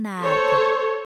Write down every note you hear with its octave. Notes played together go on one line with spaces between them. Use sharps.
A4 C5 C#5